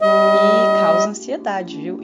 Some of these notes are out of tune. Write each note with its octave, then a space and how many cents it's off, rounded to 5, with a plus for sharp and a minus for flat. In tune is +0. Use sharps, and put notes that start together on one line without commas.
G3 +0 D#5 +30